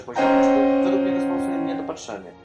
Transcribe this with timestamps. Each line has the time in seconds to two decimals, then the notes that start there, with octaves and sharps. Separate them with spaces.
0.16 C#4 C5 D#5 F#5 G5 A#5